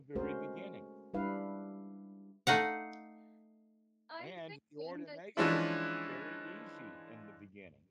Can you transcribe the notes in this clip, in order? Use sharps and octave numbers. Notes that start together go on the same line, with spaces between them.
G#3 A3 C#4 F#4 A#4 C5
G3 D4 E4 B4 F5
A3 D#4 F5 F#5
E3 F3 G#3 C#4 D4 E4